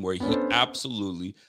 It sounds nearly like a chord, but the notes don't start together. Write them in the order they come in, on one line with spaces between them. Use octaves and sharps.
B3 C#4 D4 A4 C5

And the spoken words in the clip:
where he absolutely